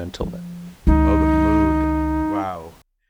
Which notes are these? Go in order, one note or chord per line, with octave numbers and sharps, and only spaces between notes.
F3
C#2 D#3 D#4